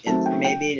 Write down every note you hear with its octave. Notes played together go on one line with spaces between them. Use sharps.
D#3 F#3 A3 C4 A5
G5
G5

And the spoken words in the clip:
in there maybe,